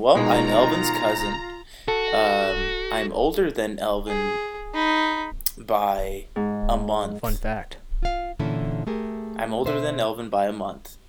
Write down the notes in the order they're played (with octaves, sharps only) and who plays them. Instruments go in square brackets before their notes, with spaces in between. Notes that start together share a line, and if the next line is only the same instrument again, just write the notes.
[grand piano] B2 G#3 [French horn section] D#3 F#3 D#4 [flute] F4 [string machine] A#5
[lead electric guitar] F#4 [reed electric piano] A4
[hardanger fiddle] G#4
D#4 B5
[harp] G#2
[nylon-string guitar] F4 F5
A#2 D3 E3 C#4 E4 A4
A3 G4 G#4 A#4
B2 C5 E5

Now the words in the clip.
Well, I'm Elvin's cousin. Um, I'm older than Elvin by a month. Fun fact. I'm older than Elvin by a month.